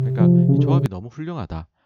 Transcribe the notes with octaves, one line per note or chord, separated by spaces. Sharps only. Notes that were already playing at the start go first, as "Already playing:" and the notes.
Already playing: C3
F3
C#3
D3
C#3